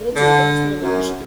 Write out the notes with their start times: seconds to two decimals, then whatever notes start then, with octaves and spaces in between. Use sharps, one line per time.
0.16 D3
0.81 F#2